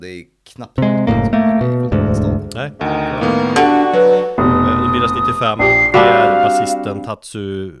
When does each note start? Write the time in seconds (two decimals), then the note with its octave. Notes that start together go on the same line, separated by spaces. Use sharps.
0.78 C3 G#3
1.07 F#1 E2 A2 A#3
1.33 A3 A#3
1.61 B2
1.92 E1 D2 G#2
2.81 D2 D#3
3.21 A2 D#3 A#3 B3
3.56 D3 D4 F#4 G4
3.93 F#3 B4
4.38 F1 B2 D#6
5.59 A#1 G4 C7
5.94 G3 C4 D4 F#4 F5